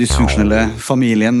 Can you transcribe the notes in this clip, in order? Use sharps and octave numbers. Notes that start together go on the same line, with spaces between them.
C#2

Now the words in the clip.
dysfunksjonelle familien